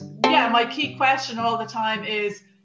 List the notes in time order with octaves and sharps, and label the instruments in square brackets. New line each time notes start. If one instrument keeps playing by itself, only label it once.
[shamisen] C4 A4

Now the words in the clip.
yeah, my key question all the time is,